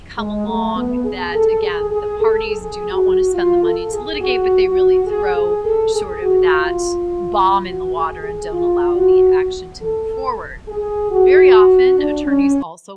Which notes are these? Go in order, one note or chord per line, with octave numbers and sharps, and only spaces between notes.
G#3
A3
B3
G#4
A4
G#4
G#4
A4
G#4
F#4
F4
A4
G#4
F#4
F#4
G#4
G#4
A4
G#4
F#4
F4
F#4
G#4
G#4
F4
F#4
A4
G#4
F#4
D4
C#4